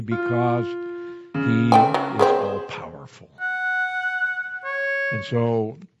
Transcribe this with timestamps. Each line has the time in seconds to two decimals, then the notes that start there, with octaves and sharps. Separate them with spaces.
0.11 F4
1.34 C#3
1.72 A3 G5 G#5
1.94 F#3
2.19 G#3 B3 C4 G#4 C5
3.41 F#5
4.65 C#5